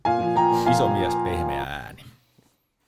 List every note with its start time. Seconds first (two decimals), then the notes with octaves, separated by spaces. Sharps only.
0.05 A#2 F5 G#5
0.21 F3
0.35 F3 G5 A#5
0.51 A#2
0.66 F3 F5 G#5
0.81 F3
0.96 F3